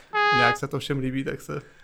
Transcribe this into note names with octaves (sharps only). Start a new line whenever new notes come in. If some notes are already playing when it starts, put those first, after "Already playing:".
G#4